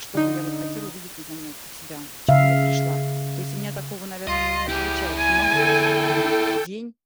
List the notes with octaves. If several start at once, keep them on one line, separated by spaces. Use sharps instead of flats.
D3 D#4
C#3 E5 F5
C#2 F4 D#5
E4 G4 G#4
G#5
D3 A4 G5